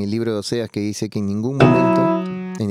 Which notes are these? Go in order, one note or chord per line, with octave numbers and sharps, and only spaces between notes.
B1 F#3 E4 D#6 E7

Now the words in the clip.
el libro de Oseas, que dice que en ningún momento, en